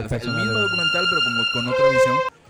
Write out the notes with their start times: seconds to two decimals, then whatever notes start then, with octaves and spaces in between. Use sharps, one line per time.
0.25 F6
1.70 C5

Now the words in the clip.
el O sea, el personal mismo documental, pero como con otra visión.